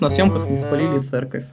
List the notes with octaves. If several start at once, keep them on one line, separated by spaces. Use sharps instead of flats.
F#2 C#3
G2 E3
C#3
B2
A2 D3
F#3